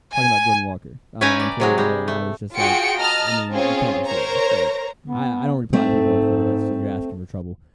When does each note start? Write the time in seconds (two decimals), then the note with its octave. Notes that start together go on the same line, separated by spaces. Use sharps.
0.15 G#5
1.21 C#4 B4 E5 G5 G#5 A#5
1.40 D5
1.60 C3 F#3 G#3
1.78 G3 G#3
2.08 A3
2.56 F4 F#4 G#4 G5 C#7 D7
2.98 D#5 A5 A#5 F6
3.51 C4 C#4 F4 G#4 C#5
4.06 A#4 C5 C#5 A#5
5.07 B3
5.73 G#2 A3 C4